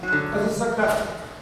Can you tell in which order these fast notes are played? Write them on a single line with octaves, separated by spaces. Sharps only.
F#3 G#2 D3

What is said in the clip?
Also sagt er,